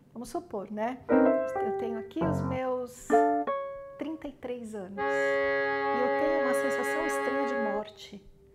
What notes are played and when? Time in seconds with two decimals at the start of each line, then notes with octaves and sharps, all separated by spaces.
1.09 C4 C#4 D#4 A#4 B4
1.25 C5 E5
1.55 G4
2.21 F#1
3.10 D4 A4 F5
3.47 C#5
4.98 C#4 G#4 C#5